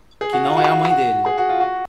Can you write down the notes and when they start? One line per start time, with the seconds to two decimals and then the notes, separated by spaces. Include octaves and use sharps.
0.21 G#4
0.33 F#4
0.45 F4
0.57 F#4
0.90 F#4
1.26 G#4
1.38 F#4
1.49 F4
1.60 F#4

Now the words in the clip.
Que não é a mãe dele.